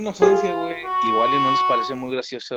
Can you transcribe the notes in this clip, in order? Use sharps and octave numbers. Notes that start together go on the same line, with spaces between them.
F4 G4 G#4
F#4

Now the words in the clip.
inocencia, güey, igual y no les parece muy graciosa,